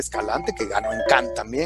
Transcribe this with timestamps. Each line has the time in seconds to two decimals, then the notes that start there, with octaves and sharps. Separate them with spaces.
0.14 F4 G5
0.37 G5
0.44 G#5
0.59 G#4 B4
0.76 G5
0.84 E5
0.92 D#5
0.99 D5
1.06 F4 C#5